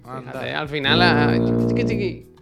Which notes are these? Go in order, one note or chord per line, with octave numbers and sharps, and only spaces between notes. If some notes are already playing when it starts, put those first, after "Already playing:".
A#1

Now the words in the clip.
Fíjate, al final, ah, chiqui, chiqui.